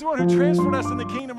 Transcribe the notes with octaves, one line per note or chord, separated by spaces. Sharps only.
F3
G2 C6
D6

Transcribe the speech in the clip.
the one who transferred us in the kingdom